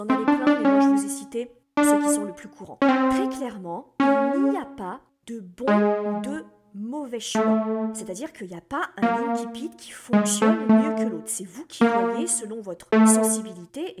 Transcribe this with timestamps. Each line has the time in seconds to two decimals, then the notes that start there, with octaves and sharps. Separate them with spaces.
0.10 C4
0.28 D4
0.47 D4
0.65 C#4
1.77 D4
2.82 C#4
2.88 C4
4.00 C#4
5.67 G#3
7.35 A3
9.02 A#3
10.13 G#3
10.42 A3
10.69 A3
11.81 A#3
12.92 A3